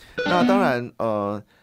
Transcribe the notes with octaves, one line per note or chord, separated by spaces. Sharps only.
B4
D4
D#5
B3